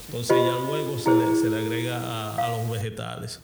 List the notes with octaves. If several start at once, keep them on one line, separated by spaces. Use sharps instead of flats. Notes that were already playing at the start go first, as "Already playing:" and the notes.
F4 G4 C5 D#5
E4 G#4 C5
F5